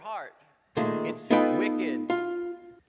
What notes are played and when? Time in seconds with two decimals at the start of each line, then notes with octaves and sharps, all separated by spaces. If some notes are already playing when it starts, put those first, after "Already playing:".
0.77 A#2 D#3 G#3 A3
1.30 B3 D#4 F4 A4 B4 G5
2.10 F4